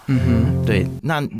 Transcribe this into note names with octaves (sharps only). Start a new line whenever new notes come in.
F2 C3